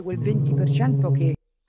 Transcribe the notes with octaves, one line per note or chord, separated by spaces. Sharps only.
A#2
D#3
C#3
D#3
D#3
C#3
C#3
C3
C#3